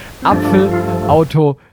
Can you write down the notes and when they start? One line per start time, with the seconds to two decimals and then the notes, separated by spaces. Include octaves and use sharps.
0.22 C4
0.31 G2 F3 A3 D4
0.71 F4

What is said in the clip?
Apfel, Auto,